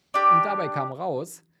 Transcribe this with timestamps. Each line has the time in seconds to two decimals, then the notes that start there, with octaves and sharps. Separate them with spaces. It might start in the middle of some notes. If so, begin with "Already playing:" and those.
0.14 D4 G4